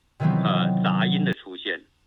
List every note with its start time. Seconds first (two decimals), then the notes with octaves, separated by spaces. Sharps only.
0.20 C3 D#3 E3 F#3 B3 C4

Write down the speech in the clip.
呃杂音的出现，